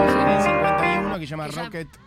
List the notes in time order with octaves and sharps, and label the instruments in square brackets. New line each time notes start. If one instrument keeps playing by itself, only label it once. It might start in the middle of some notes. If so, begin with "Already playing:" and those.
Already playing: [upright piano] D#2 D#3 G3 D4
[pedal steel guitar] C4
G#3
F4
G4
F4